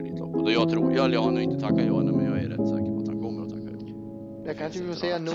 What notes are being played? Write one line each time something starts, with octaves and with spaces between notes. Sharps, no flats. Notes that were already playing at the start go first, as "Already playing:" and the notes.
Already playing: E3 C4 E4 G#4
E3
C4 E4 G#4
E3
C4 F#4
E3
C4 F#4
C#3
E3 G#3 C4 E4
C#3
E3 G#3 C4 E4
A2
G#3 C#4 E4 G#4
A2